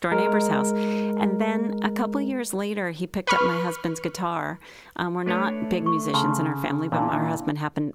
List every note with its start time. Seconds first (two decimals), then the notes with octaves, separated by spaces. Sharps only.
0.12 G#3 A#4
3.27 B4 B5 C#6 F6
5.26 A3 D4 B4 C#5
5.86 C#6
6.14 C#3 A5 C6
6.92 A#2 E3 D4 E4 A5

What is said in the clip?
door neighbor's house. And then a couple years later, he picked up my husband's guitar. Um, we're not big musicians in our family, but our husband happened.